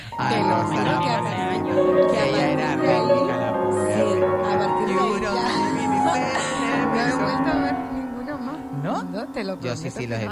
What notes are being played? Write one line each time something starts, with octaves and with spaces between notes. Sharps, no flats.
A#5
G#2 G#5
F3 A#5
G#2
C6
F3
F3 C6
F3
A#5
F3
F#5
F#2
D#3
F#3 C5
C#5
F#2
D#5
C#5
F#2
D#3 C5
F2
D#3
F#3
D#5
F3 C#5
C3
C#5
C3
D#5
C#2
F#3 C5
G#2
D#5
F#3
C#5
F#3
D#2 C#5
F#3
G#5
D#2
A#5
F#3
F#3 C#6
F#3
C6
F#3
A#5
G#2
F2 A#5
F2
G#5
F2 G#5
F2 F#5
D#2
D#2
C#3
D#2
C#3
F2
F2
C#3
F5
C3 F#5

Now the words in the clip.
A lo Rosa, juro la que a pobrecita. Que a ella era rítmica, la pobre, sí, rítmica. A partir de ahí ya- no he vuelto a ver ninguno más. ¿No? te lo Yo prometo. sí, sí que los he no.